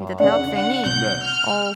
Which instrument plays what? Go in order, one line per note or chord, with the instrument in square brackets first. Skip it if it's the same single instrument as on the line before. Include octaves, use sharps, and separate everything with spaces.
[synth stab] C#3 D4 [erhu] F#5
[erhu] F#5
[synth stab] C2 [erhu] G6
[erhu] F6